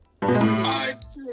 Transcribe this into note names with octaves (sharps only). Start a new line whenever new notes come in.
G2
B2
G#3
A2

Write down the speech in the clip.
Or did you?